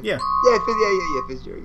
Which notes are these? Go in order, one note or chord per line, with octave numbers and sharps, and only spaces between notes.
C6 C#6 D#6